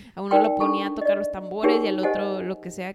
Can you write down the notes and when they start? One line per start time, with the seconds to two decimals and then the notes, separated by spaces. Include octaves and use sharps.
0.31 D#4 A#4 D5 G5 C6
0.60 D4 A4 A5 C#6
1.01 D5 D#5
1.63 C#4 D#4 G4 G#4 A#4 C#5
2.03 G4 C5 D#5 F#5 G#5 A5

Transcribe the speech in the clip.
a uno lo ponía a tocar los tambores y al otro lo que sea